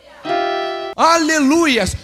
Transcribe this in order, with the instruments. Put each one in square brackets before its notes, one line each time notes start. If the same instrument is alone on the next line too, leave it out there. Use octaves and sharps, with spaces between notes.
[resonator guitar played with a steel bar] D#4 F4 [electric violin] G4 E5